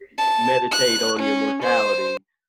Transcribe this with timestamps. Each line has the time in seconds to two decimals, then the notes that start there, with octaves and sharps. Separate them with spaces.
0.18 A5
0.72 F#6
1.20 C#4
1.63 C5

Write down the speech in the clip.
meditate on your mortality.